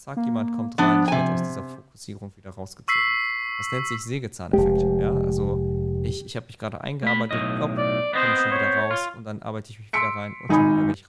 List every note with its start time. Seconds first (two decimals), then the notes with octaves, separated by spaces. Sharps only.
0.17 A#3
0.78 F3 B3 D4
1.08 C3 G#5
2.88 C#6 E6 B6 C7
4.53 F1 G#3 G4
7.03 A3 B5
7.31 B1 A2 D#5
7.77 D5
8.13 B3 C4 C5 D#5
8.51 C#5
8.91 F4
9.93 C6 E6 B6 C#7 D7
10.49 G#1 D#4 G#5 B5 D#6